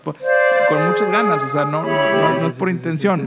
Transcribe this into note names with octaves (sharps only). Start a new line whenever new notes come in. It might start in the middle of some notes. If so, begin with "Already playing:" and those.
C5 D5 F5
G#4
E4 G4 C#5 B5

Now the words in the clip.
po- con muchas ganas, o sea, no, no, Sí, no, sí, no es por intención.